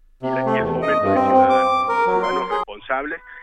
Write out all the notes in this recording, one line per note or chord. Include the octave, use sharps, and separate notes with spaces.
C3
A3
E2
D#5
G2
C4
C4
D6
A#4
F#3
C6
G#4